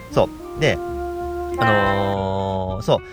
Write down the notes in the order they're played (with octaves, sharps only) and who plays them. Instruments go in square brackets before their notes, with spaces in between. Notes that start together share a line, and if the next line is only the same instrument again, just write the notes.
[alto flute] D4
D#4
F4
[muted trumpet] C4 [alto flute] E4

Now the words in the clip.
そう。で、あのー、そう、